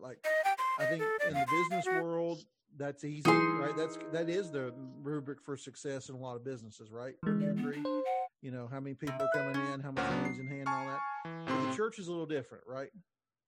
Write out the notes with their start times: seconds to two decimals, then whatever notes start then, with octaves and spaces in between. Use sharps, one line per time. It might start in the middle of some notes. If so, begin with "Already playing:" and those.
0.25 D#5
0.44 G5
0.58 C6
0.79 D#5
0.99 A4
1.19 D5
1.33 F5
1.47 C6
1.71 F5
1.85 F#4
3.25 E3 D#4 G#4 C6
7.23 E3 G#3
7.40 D5
7.57 B3
7.73 D4
7.85 C5
8.06 F#5
9.07 C3
9.20 E5
9.34 B4
9.54 C#4
9.97 D2 A#2 C#4 C5 F#5 F6
10.09 F#3 B3 D4
10.25 C7
10.66 G#5 A5 C#6 F6
11.25 E3
11.47 A2 C3 C4 C6